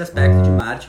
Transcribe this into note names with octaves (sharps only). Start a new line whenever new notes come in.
F#2